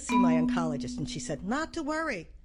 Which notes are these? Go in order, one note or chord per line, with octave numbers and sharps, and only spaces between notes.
B3 B5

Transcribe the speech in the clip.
see my oncologist, and she said, "Not to worry,